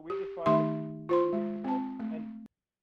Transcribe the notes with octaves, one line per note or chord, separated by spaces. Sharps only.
G4
D#3 A3 D#4 G4 E5 C6
F4 C5 C6
G#3
C4 A5
A3